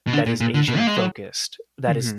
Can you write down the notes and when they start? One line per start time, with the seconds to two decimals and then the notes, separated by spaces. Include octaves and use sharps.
0.07 B2
0.13 D3
0.26 A#2
0.41 A#2
0.54 D3
0.68 B2
0.79 A#3
0.87 G#3
0.97 F#3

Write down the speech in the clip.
that is Asian focused that is Mhm.